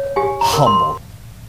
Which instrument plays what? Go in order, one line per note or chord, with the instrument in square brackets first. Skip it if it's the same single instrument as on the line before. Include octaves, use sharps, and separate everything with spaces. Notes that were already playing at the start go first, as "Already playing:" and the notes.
Already playing: [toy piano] C#5
G4 G#5
A#5
A#4
C6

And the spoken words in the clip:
humble.